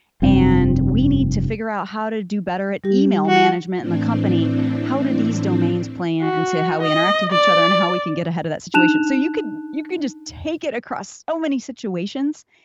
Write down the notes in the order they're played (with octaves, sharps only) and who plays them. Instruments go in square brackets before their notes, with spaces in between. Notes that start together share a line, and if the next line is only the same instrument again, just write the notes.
[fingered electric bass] F1 G2 C4
[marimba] G3 G4
[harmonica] F#4
[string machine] A2 E3 C4 D4
[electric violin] F#4
D#5
D5
[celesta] D4 D#4 A5 F#6 E7 F7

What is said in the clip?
and we need to figure out how to do better at email management in the company. How do these domains play into how we interact with each other and how we can get ahead of that situation? So you could you could just take it across so many situations